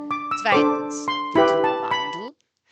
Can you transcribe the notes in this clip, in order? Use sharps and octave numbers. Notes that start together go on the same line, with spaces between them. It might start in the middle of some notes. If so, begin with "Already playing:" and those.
Already playing: D4
D6
E6
D4 A4 C5 D6
C6
E4 G4 B4 B5
A5
B5